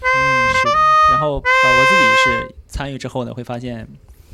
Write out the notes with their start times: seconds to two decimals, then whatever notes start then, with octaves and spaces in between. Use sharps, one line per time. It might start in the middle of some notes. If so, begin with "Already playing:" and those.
0.04 C5
0.54 C5
0.65 D5
0.74 D#5
1.46 C5